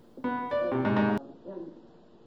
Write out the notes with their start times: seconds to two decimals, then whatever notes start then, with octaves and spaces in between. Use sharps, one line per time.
0.24 B3
0.51 D5
0.72 C3
0.85 G#2
0.97 G#2